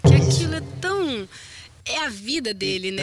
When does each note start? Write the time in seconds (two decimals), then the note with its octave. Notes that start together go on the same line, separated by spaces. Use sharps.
0.05 F#2 C3 D#3